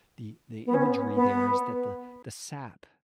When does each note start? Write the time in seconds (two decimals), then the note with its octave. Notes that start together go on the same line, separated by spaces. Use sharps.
0.66 B3
0.74 C#4
0.82 B3
1.15 B3